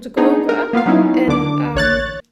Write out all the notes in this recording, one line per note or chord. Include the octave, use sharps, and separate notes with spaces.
B3 D4 D#4 G#4
A#4
A#3 B3 F4 F5
F#3 B3 C#4 D#4 E4
D2 D3 D4 D6
A1 C#5 F#6 A6